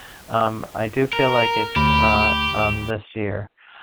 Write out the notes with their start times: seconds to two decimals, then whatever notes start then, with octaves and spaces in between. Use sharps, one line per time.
1.13 A#4
1.76 D2 G4 B5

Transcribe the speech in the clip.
Um, I do feel like it's uh, um, this year,